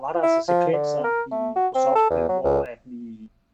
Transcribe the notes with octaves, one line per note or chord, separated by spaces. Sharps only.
E4
F3
D3
A#4
A3
F#4
C4
A4
E2
F#3
C#2